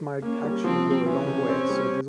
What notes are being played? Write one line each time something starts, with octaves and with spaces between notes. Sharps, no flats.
A#3 C#4
G3
F3 C4
C3
E3 C#4
C3
C4
G3